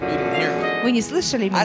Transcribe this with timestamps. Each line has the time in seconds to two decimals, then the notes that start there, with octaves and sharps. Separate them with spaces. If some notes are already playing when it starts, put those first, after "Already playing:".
Already playing: F#2 D3 F3
0.31 F5
0.61 D#5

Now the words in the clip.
You didn't hear me. Вы не слышали I меня?